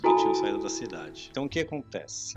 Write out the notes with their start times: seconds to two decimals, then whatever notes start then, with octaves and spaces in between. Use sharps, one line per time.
0.04 E4 F#4 A4 G#5 A5 B5